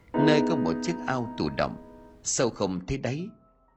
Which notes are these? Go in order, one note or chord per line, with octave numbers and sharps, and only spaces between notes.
B3 D#4 E4 G#4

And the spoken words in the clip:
nơi có một chiếc ao tù động. Sâu không thấy đáy.